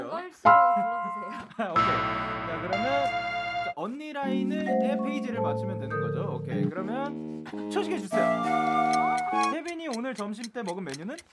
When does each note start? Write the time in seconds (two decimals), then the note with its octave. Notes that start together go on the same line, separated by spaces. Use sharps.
0.45 F5 B5 C6 E6 F6
1.76 B1 A2 E6
2.73 F5
4.23 G3 A#3 C#4 F#4
4.66 A3 C5 E5 F#5 A#6
4.99 C#6
5.33 A2 A4 C5 A5
5.90 D3 F3 A4 A#4 D#6 G6
6.49 C#3 E3 F3 G3 D4 G#4
6.77 D#2
7.52 G#2
8.12 A#1 E5 F5 D6
8.44 D#2 F#5
9.32 A2 G#5 C#6